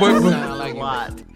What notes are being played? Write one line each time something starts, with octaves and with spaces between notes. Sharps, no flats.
A#3 C#4 E4 A4 A#4